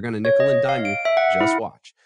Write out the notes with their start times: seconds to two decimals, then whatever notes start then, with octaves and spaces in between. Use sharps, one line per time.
0.25 C#5
0.40 D#5
0.69 F5
0.85 D7
1.05 E5
1.17 F#5
1.41 E4